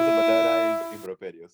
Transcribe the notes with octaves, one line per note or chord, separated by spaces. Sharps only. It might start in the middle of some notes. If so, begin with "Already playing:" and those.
Already playing: E4